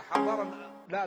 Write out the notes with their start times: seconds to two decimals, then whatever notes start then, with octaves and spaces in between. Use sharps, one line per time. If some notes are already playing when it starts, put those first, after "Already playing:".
0.15 G#3 C#4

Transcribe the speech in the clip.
حضرا؟ لا